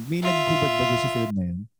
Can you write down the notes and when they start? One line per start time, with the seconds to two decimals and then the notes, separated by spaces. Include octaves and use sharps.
0.22 F4 E5